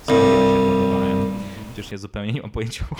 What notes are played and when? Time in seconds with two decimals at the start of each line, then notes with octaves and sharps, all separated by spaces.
0.08 C2 G2